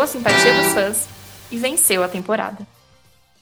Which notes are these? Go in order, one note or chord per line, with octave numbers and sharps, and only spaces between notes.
F#2 E3 G3 G4